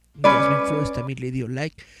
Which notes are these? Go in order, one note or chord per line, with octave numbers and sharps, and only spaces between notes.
C#4 B4 D5